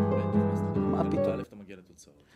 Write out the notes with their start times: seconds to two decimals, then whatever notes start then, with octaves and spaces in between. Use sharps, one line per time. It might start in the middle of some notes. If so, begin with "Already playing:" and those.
Already playing: G2 E3 G#3
0.11 C5
0.32 G2 E3 G#3
0.75 F2 D3 G3
1.16 D3 G3 C#5